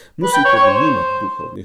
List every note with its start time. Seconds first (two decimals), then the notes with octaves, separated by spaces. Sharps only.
0.23 B4
0.34 G5
0.45 C#5
0.56 C#5
0.67 C5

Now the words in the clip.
musíte vnímať duchovne.